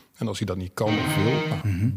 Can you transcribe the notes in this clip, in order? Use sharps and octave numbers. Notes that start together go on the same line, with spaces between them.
D#3
C3
D#3
D#3